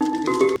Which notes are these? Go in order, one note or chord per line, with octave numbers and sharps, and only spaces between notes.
D#4
E4
F#4
G4